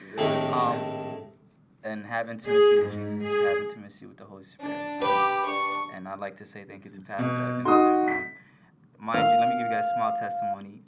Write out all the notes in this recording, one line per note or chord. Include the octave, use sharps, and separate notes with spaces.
A#1 A2 C3 D#3 A3
G#4
G#2
G#4
D4
G4 B4 B5 D6
D4 C#6
B2
D#4 F#4 C6 D#6
B6
F5